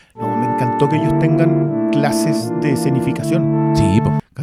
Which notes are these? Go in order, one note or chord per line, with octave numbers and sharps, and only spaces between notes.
A#2 G3 D4 A4
D3 G3 A#3 E4
F4
A#2 A3 D4 E4
E4
E3 A#3 D4 F4
F4
D3 A3 E4
A4
D3 A3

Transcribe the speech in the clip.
no, me encantó que ellos tengan clases de escenificación. Sí, po.